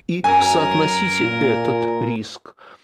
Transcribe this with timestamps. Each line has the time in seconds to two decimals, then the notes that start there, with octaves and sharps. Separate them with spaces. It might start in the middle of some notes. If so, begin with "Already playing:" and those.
0.24 F#2 A#4 G#5
1.21 A#2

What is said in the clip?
И соотносите этот риск